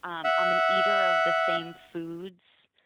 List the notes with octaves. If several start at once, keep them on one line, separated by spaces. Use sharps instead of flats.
E5 F#5